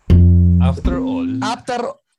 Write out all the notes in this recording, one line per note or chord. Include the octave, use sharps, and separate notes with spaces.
F2 F3
C4